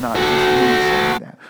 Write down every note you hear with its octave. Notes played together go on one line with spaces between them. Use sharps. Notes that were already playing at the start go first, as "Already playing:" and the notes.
F#4 A4